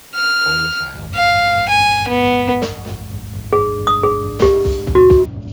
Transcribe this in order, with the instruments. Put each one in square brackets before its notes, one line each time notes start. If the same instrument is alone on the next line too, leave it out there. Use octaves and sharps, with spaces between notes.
[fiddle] F6
F5
G#5
B3
[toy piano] G#4
D#6
G#4
G4
F#4